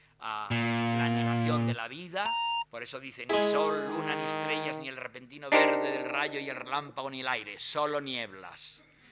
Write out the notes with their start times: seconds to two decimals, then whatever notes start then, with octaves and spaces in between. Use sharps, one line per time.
0.51 A#2
2.26 A#5
3.30 G#3 E4 G#4
3.87 D#3
5.52 D4 D#4 G4 A#4 C5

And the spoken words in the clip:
a la negación de la vida, por eso dice ni sol, luna, ni estrellas, ni el repentino verde del rayo y el relámpago, ni el aire, solo nieblas.